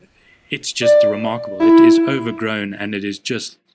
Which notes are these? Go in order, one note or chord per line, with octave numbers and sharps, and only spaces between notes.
D5
E4